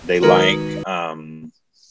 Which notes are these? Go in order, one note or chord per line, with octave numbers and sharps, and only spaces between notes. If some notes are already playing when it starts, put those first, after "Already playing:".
D#3 G#3 D#4 F#4 A#4 B4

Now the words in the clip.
They like um,